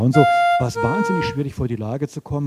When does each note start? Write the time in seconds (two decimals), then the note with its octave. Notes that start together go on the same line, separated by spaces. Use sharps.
0.14 F5
0.75 A#4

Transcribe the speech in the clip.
Und so war es wahnsinnig schwierig, vor die Lage zu kommen.